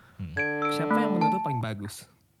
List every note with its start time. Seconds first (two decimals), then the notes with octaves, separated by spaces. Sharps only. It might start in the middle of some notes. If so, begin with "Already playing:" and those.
0.37 D3 G#6 D7
0.62 E6 D7
0.91 A3
1.21 A5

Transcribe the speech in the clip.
Hmm. Siapa yang menurut lu paling bagus?